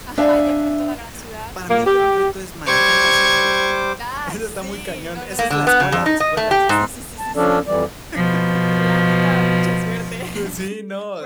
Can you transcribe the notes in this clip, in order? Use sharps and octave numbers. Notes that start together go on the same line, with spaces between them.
D4 E5 F5 G#5
A#2 A#3
G4
G3 C5 C#6 D6 G#6
A#3
D3
B3
C#3
F2
D#4
D#5
A3
G4
G#2
A5
F3 C#4 D4 A4 D5
F2 E3 G3 D5
B2 F3